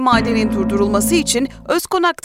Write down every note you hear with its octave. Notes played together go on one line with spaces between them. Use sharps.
A1 A3 A#3 C4